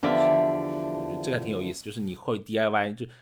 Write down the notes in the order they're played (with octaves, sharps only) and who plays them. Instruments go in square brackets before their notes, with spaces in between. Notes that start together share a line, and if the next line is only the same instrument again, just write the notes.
[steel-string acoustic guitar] E2 D3 F3 G4 D5 E5